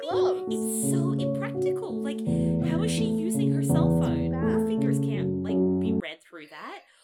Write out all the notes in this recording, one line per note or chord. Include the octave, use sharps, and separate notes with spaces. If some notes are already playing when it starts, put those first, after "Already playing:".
Already playing: C#5
F#4
A3
C#3
C#5
F#4
A3
E2
E2
A3
C#3
E2
E2
A3
C#3
F#2
F#2
A3